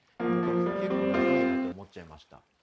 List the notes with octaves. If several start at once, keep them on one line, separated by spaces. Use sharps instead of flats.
F3 A#3
F3
G3
G3 C4
C4 F4